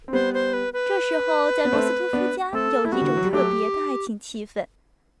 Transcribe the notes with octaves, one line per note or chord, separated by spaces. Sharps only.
C4
G3 B3 C5
C5
B4
B4
B3
A3 C4
B3 D4
A3 C4 A4
A3 E4
G3 B3 F#4
D3
E3
F#3
G3
F#3 A3 G4